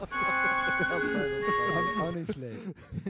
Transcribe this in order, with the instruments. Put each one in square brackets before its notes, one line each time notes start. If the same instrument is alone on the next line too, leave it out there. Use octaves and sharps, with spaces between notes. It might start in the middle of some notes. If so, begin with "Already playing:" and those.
[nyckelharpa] C4 G#5 [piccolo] C#6 [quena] F#6
[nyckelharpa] G#4
[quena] C#6 [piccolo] A#6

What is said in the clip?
Abteilungsleiter. Auch, auch nicht schlecht.